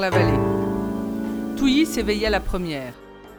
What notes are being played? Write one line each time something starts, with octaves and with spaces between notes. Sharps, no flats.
A2 C#3 G3